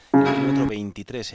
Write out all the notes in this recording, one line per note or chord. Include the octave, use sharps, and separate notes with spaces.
C#3